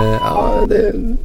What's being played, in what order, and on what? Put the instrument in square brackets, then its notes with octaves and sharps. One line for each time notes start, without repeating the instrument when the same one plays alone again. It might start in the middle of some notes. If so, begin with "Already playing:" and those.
Already playing: [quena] B5
G#5
A#5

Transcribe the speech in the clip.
ja, det,